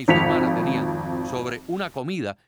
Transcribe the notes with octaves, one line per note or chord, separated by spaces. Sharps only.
G#1 F2 B6 C#7 F7